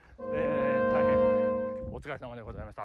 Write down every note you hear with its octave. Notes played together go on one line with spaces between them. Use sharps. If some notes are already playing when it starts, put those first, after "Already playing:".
G#2 A#3 C5